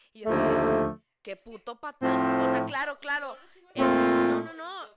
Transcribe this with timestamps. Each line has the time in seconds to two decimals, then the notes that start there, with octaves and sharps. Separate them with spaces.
0.25 D#2 D3 F3 A3
2.00 A2 F3 C4
3.77 A#2 A3 C4 F4